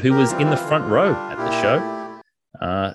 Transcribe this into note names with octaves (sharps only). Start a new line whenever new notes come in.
G4 A#4
E3 G3 C4 F4
F4
D3
G3 D4
A#2 E4 G4
A3 E4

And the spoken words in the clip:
who was in the front row at the show, uh,